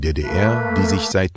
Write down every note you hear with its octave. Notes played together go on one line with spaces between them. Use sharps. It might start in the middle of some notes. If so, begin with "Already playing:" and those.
A3 A#3 B4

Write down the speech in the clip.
DDR, die sich seit